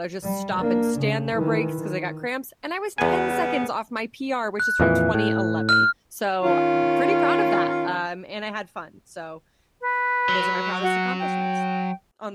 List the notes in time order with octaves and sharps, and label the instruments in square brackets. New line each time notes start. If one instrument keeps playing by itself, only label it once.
[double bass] G3
A#3 D4
C#3
D#3 E3
D#3
[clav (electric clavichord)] E2 G#5 [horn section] C#3 G3 B3
[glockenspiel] F#6
[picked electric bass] F2 A#2 E3
A2
[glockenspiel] F6
[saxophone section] D#3 C#4 F4
[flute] B4
[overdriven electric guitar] F#3
[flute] F#4
G5